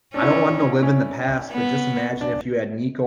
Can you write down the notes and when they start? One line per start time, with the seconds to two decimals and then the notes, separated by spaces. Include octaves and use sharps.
0.14 C#4 D4
0.22 E4
0.31 D4
0.83 C#4
1.52 B3
2.21 D4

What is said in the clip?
I don't want to live in the past, but just imagine if you had Nico